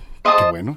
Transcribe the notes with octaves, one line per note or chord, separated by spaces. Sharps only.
C5 D#5 A5 D#6